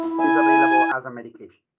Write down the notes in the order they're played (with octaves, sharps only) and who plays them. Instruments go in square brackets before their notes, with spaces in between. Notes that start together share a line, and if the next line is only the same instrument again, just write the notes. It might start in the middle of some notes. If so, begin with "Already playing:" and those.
Already playing: [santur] E4
[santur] E5 [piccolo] G#5
[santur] E5